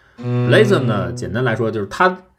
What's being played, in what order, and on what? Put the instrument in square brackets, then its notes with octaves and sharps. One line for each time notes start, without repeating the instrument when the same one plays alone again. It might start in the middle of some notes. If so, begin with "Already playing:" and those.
[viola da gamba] B2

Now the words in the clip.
Blazer 呢，简单来说就是它